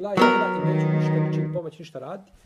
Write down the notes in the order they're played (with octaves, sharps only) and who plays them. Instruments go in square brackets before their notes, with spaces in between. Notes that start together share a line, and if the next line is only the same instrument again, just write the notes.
[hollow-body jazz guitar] F#3 B3 A#4
[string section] D#3